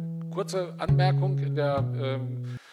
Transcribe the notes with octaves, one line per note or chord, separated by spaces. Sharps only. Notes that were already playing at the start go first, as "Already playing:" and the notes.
Already playing: E3
C#3
B2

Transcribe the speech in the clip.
Kurze Anmerkung in der ähm,